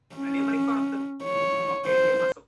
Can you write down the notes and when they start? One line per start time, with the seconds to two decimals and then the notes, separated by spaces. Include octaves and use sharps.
0.15 C#4
1.23 C#5
1.86 C5